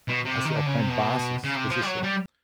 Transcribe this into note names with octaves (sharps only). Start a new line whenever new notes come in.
B2
C3
D#3
D3
C#3
C3
B2
C#3
C3
F3
G3
F#3
G3